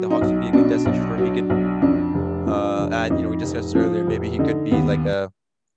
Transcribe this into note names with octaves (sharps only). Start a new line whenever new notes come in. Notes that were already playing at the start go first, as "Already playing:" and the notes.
Already playing: F#3
D#4
B1
B2 D4
B1
F#3
B1
F2 D4
F1
F3
F1
F2 D#4
F1
F3
F1
D3 D#4
D#2 B3